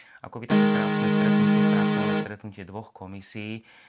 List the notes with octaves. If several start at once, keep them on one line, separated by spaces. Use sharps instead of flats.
D#3 G#3